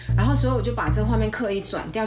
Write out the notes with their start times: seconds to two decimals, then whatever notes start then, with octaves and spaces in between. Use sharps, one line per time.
0.09 A#1
0.88 B1